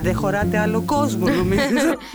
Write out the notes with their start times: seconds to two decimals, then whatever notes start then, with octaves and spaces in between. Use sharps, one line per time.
0.02 B1 A2
0.19 D3
0.41 F#2 F3
0.96 A2
1.41 A1 F#2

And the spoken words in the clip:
δεν χωράτε άλλο κόσμο, νομίζω.